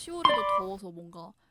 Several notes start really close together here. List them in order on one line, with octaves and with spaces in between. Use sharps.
C6 D5 B5 D6